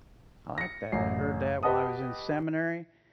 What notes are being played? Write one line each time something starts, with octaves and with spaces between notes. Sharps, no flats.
A#6 C#7
A1 F#2 C7
G4 B4 D#5 F#5 A5 D#6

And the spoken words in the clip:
I like that. I heard that while I was in seminary,